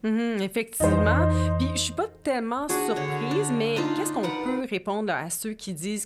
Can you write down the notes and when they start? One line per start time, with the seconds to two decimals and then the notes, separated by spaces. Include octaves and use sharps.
0.80 F2 E3 D#4 C5
2.69 D4 F#4 G#4
2.96 D3 C#5
3.31 D4
3.76 D4 D#4 F4
4.23 A#4 B4 F#5 A#5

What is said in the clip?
Mhm, effectivement. Puis je suis pas tellement surprise, mais qu'est-ce qu'on peut répondre à ceux qui disent